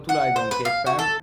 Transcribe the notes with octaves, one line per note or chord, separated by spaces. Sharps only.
F#5
C5
B4
F5
F#4
A4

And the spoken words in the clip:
tulajdonképpen